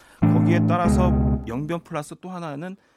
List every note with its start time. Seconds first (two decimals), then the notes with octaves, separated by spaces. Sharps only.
0.22 A2 E3 A3 D4
0.84 C#2 B2 G#3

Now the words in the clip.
거기에 따라서 영변 플러스 또 하나는